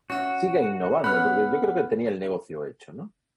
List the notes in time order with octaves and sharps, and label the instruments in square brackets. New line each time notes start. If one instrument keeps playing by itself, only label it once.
[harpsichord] C#4 E5 [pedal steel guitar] F#4
[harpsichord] B3 C#4 [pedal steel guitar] F#5 [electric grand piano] B5 F6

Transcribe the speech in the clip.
siga innovando, porque yo creo que tenía el negocio hecho, ¿no?